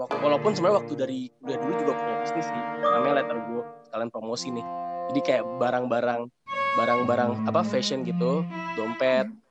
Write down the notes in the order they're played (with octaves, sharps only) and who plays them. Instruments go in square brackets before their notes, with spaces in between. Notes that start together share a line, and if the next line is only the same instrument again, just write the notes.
[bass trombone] A#2 [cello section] D3 [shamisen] G#3 D5
[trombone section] D3 D#3 A#3
[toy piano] D5 D6 D#6
[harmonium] F3 C4
[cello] C#5
A2
G#3
F3
E4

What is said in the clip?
walaupun sebenarnya waktu dari kuliah dulu juga punya bisnis sih, namanya Letter Go, sekalian promosi nih. Jadi kayak barang-barang barang-barang apa fashion gitu, dompet